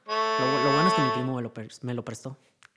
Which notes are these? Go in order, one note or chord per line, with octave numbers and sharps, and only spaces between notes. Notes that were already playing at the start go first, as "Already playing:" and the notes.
A3 C#5